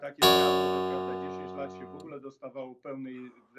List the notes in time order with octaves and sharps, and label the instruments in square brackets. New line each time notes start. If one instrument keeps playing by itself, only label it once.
[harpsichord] F#2 C#5 D5